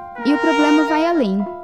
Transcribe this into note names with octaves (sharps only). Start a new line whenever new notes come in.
A#4